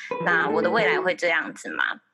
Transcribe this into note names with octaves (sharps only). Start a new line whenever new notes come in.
B4
F3
G#4
G#4
A2 A4
B4
F3 A4
F#4